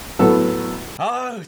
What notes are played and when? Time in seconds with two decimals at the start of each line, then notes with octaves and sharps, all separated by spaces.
0.19 A2 F#3 B3 A4